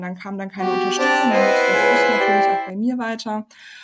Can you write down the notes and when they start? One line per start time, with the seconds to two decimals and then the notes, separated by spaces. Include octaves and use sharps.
0.60 B3 F#4 G4
0.99 C4 D4
1.30 B3 E4 C5 D#5
1.74 C#2 G#5
2.20 G4 D5